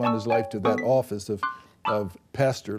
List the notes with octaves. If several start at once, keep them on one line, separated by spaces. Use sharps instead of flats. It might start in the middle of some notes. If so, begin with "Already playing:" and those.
D5 G#5 A5 C#6 E6
C#5 G5 G#5
B3 A4 G#5 C#6 D#6
B6
C6 D6 F#6
A5 B5 D6 E6 F6